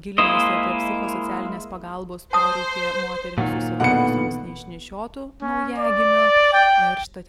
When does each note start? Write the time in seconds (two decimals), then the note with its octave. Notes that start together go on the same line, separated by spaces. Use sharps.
0.18 G#3 A#3 E4 C5 D#5
2.33 C5 A5 D#6
3.38 A#2 D#3 F#3
3.80 B2 D3 B3 F#5 C#7
5.42 C#4
5.78 D5
6.53 G5